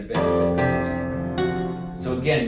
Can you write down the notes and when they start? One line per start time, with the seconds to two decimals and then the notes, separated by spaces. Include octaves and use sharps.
0.15 F2 F3 G4 D5
0.58 E2 C3 D4 G4
1.07 D3 F3
1.38 F#4
1.96 F2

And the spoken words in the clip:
to benefit the most people. So again,